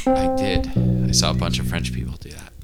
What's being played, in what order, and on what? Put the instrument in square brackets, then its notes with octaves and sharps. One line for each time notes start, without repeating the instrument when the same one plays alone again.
[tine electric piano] C4
B1